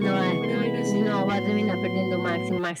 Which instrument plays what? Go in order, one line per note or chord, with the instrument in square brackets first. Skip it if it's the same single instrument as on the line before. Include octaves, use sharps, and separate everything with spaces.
[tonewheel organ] C3 E3 G#3 B3 C#6
C#6
C6
B5
A2 F#3 B3 C6
C6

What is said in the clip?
no va, no va a terminar perdiendo Max. y Max